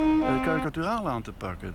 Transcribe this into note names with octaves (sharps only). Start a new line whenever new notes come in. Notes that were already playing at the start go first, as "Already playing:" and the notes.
Already playing: D#4
C4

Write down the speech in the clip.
eh, aan te pakken.